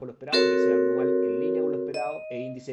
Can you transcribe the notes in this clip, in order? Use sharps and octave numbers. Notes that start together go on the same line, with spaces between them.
C4 F#4 A4 A#4 C#5
D#5